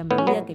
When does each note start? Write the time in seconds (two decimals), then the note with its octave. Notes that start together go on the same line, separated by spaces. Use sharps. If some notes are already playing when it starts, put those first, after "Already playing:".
0.11 A2 B3
0.18 C#4
0.27 F#3 B3